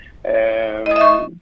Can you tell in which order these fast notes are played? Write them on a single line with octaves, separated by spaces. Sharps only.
D#5 D#6 E5 C#6